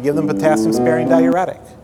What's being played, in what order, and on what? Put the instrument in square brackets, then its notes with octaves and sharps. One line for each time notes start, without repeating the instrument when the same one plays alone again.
[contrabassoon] G2
A2
B2
C3